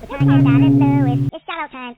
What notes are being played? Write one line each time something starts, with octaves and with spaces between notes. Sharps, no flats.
C#3
B2
C#3
B2